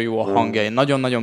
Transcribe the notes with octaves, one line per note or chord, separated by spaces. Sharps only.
G2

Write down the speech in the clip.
jó a hangja, nagyon-nagyon